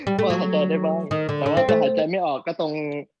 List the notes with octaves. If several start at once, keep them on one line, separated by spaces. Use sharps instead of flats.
G3
A3
F#3
D#3
D3
D3
C4
A3